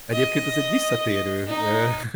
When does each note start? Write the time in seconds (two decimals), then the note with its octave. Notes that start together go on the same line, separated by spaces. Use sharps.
0.13 D#5
1.47 D#4